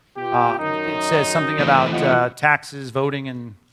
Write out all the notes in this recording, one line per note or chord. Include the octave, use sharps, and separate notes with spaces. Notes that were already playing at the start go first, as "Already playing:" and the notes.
B2 F4 G4
F#2 D#3 D#4
E3 A3 C4
F4 D#5 F#5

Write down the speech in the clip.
uh, it says something about uh, taxes, voting, and